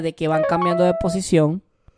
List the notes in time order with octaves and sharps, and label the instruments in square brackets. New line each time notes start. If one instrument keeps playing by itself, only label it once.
[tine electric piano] D#5
C#5
G#5
C#6
E5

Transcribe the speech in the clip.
de que van cambiando de posición